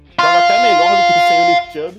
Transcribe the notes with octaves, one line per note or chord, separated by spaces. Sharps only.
F5 C6